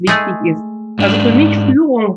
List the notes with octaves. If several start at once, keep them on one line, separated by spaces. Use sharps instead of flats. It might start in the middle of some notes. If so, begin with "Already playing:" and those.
G#3 A3 G#4
G#2 D4